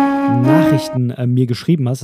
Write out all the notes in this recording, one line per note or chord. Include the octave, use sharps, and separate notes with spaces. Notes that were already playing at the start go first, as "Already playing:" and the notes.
Already playing: C#4
D#4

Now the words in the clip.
Nachrichten äh, mir geschrieben hast.